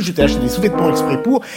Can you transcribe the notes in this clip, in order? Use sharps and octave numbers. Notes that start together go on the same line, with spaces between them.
A1 A3 B3 D4
D#3 C4 A#4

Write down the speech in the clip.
Je t'ai acheté des sous-vêtements exprès pour.